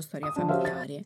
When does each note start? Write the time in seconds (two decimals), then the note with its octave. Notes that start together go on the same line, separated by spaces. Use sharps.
0.23 D#6
0.36 F3 D4
0.49 F#4 G4 C5 C#5 E5 F5
0.65 A6